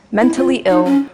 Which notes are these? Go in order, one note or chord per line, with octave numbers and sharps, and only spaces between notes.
E4
F4
D#4
C#4